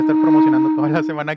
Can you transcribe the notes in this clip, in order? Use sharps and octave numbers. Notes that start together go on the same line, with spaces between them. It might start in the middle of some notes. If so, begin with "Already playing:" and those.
Already playing: D#4